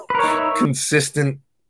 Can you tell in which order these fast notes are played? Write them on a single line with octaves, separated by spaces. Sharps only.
B4 A#4 C#5 D#4 E5